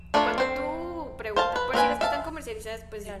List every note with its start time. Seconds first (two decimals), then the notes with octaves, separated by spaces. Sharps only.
0.14 A3 D4 F4 A#4 C#5
0.38 C4 C5
1.36 C5 F5 A5
1.56 B4
1.74 A#3 C4 B4 G#5
2.01 E5 F5 A5